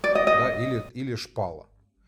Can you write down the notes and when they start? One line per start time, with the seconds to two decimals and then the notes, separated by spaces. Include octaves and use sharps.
0.04 D5
0.15 D#5
0.27 D#5